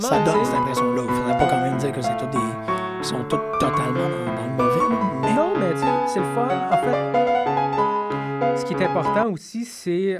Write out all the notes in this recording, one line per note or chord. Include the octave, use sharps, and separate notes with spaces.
G#3 A5
B5
B2
B5
B3 C#6
B2 B5
F5
F3 F#5
A2
A3 F5
A2 C#6
F#3 C#6
D3
A3 C#6
D6
D3
C#6
F3
A2
B3 D6
C#6
A2
B5
G#3 A5
C#3
A5
B3 G#5
C#3
F#3 F#5
F5
C#3
D5
B3 F5
F5
F#5
C#3 A5
G#5
A5
G#3 B5
C#3
B3 F5
C#3
G#5
G#3 B5